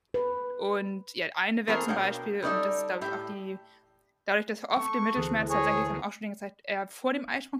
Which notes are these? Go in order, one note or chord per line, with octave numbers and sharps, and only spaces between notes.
B4
E3 A3 A#3 C4 G#4 A#4
B2 D4 A#4 C#5 F5 G5
G3 C#4 D#4 A4 D5 E5
A2 G4 E5
A3 C#6
D2 E3 G#4 A6
G#4 A#4 C#5 G#5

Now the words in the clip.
und ja, eine wäre zum Beispiel, und das ist, glaube ich, auch die, dadurch, dass oft der Mittelschmerz tatsächlich, das haben auch Studien gezeigt, er vor dem Eisprung